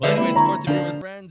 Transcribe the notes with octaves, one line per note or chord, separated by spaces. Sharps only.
D3 F3 G#3 E4 G#4 B4
A#3 C4 E4
D3 C#5 A#5
D3 F3 D4 A#4